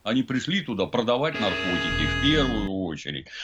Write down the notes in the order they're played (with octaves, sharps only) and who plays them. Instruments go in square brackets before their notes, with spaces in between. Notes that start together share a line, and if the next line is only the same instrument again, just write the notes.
[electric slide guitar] C#4 A#4 E5 [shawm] G#4
[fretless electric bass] E1
F#1 F#2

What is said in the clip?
Они пришли туда продавать наркотики в первую очередь.